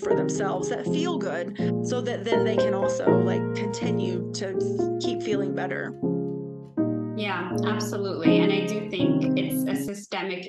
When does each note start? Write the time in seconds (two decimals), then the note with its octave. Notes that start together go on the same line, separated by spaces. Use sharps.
0.02 G#4
0.10 C3 D#3 G3 A#4
0.35 G#4
0.59 G#4
0.85 C3 F3 G#3
1.59 A#2 F3 G#3
2.32 A#2 G3 A#4
2.58 C5
2.82 C5
3.07 A#2 F3 G#3 A#4
3.81 A#2 F3 G#3
4.54 A#2 G#3 G4
4.79 F4
5.04 F4
5.28 C#3 G#3
6.02 C#3 F3 G#3
6.77 A#2 G3 D#4
7.50 A#2 G#3
8.25 C#3 F3 G#3 D#4
8.99 C3 D#3 G3 C#4
9.23 C4
9.48 C4
9.73 C#3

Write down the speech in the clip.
for themselves that feel good so that then they can also like continue to keep feeling better yeah, absolutely. And I do think it's a systemic